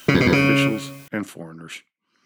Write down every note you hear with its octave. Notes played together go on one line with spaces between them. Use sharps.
C#3
E2
B2
E2
C#3